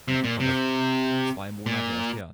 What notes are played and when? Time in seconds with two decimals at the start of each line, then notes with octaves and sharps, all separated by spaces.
0.08 C3
0.24 A#2
0.40 C3
1.66 A#2